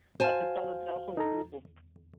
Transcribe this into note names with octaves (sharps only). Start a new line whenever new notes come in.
F#4 C5 F5 G#5 A5
D#4 A4 A#5